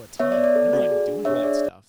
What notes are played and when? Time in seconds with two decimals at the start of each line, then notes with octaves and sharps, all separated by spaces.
0.19 B3 C#5 E5
0.32 D5
0.38 B3
0.44 D5
0.56 A4
0.73 F#4
0.90 G#4
1.08 D4
1.25 D4 C#5 E5
1.43 G#4 D5